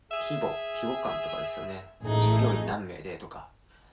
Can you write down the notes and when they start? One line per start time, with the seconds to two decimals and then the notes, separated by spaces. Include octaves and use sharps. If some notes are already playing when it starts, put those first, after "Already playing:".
0.12 G#4 E5
2.02 A1 A3 D#4 G#4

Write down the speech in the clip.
規模規模感とかですよね。従業員何名でとか。